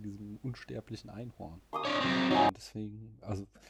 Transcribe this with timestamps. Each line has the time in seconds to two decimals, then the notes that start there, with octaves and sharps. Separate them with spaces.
1.73 C6 D6 D#6
1.85 D4 C#5
2.00 F#3 C4
2.31 F#3 D#4 F4 G#5